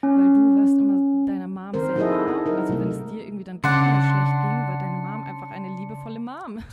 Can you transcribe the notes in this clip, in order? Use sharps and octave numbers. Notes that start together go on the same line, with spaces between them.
C#4
D#3 C4 A#4 C5
D#4 E4 F#4 G#4 A4 D#5
D#4
D#4 A#4
C3 A3
C#3 D4 F#5 C6 C#7